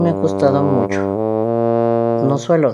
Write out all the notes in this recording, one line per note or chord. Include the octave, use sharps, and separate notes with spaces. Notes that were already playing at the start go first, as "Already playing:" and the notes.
Already playing: G2
G2
A2
A#2